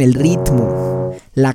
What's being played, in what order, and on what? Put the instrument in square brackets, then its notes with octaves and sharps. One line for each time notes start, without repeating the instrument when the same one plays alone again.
[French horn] F#2 [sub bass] C3